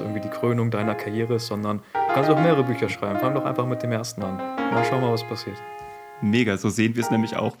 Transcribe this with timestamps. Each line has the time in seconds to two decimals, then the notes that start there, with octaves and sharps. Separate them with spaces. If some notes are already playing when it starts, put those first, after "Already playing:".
Already playing: C4 D#4
0.81 F4 G#4
1.95 G4 A#4
2.09 F4 G#4
2.23 D#4 G4
2.37 C#4 F4
3.07 D#4
3.15 F4
3.22 C4 D#4
4.20 C4
4.39 C4
4.58 A#3 C#4
4.72 A#4
4.76 F4 G#4
7.02 G4 A#4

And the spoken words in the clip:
irgendwie die Krönung deiner Karriere ist, sondern du kannst auch mehrere Bücher schreiben. Fang doch einfach mit dem ersten an und dann schau mal, was passiert. Mega, so sehen wir es nämlich auch.